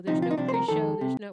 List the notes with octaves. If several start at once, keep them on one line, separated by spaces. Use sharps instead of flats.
D2 C3 F3 D#4
F4
D#4
C2 C3 F3 D4
C5
A#4
F2 D#3 A4
C3